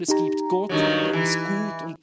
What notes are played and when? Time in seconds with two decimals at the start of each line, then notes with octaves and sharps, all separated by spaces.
0.08 D#4 G4 A#5
0.69 G2 D#3 F#3
1.13 E3